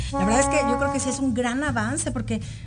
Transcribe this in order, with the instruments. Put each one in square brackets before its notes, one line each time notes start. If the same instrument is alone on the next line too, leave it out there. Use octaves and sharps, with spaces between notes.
[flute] C#4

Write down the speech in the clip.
La verdad es que yo creo que sí es un gran avance porque,